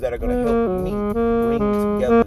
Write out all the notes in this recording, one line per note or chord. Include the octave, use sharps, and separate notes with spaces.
B3
A#3
F#3
G#3
A#3
G#3
A#3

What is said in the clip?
that are gonna help me bring together